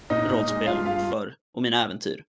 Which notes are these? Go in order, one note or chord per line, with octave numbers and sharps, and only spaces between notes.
A#2 D#4 D#5
A#2
G#3
G2 F4 F5
G2 F4 F5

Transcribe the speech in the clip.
rollspel för och mina äventyr.